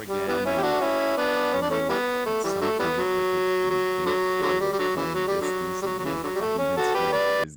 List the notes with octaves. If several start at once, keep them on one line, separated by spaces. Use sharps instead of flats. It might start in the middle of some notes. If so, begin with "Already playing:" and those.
G3
E3 G3 B3
C#4 E4
G4
D4 F#4
C#4 E4
B3 D4
C#4
D4
E3 A3 C#4
E3 G3 B3
A3
E3 G3
D3 F#3 A3
E3 G3 B3
F#3
F#3
D3 F#3
D3 F#3
G3
G3
D3 F#3
C#3 E3
F#3
G3
D3 F#3
G3
F#3
F#3
C#3 E3
D3 F#3
G3
A3
C#4
F#4 A4
G4 B4
B4 D5